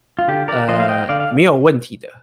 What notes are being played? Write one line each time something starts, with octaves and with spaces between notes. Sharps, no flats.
F4
D3 G4
A#4 D5
F3 A#3 C5 D#5
F5
D#5 G5
D3 D5 F5
F5